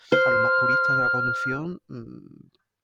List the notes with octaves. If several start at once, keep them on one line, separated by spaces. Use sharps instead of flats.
C5 F6